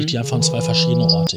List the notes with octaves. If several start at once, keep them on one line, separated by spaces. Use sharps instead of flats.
C#3
D#3
E3